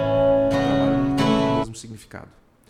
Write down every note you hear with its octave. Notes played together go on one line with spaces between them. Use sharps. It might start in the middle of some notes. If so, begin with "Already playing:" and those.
Already playing: A2 E3 C#4
C#3 F#3 B3 F#4
E3 A3 E4 B4 E5